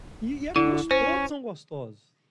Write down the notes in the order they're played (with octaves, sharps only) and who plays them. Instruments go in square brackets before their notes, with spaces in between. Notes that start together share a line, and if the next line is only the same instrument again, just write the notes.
[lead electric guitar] D3 [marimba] E4
[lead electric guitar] C#4 [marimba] C5